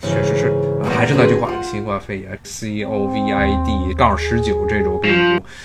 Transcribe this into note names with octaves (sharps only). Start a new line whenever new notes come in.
G#2 C#3 E3 G#3
E2 A2 C3 A#3 D5 F#5
D3 C4 F#4 G#4 B4
F4 C5 F#5
C4
D#2
G#4
F3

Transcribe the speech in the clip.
确实是啊，还是那句话，新冠肺炎 COVID- 杠十九这种病毒，